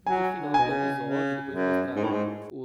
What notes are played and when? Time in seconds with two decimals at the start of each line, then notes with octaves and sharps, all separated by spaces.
0.06 F#3 G#5
0.38 D3
0.54 B2 G#5
0.70 C#3
1.01 C#3
1.49 F#2
1.96 G#2
2.04 A2
2.12 G#2